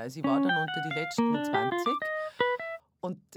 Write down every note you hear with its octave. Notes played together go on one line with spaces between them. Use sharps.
C#4
G5
F#5
F5
A#3
D4
G4
F4
D6
D#5
B4
E5